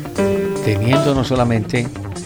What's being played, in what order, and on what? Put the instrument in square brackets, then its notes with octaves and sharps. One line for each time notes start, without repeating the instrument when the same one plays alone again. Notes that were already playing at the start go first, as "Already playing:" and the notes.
[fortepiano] G3
[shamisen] E4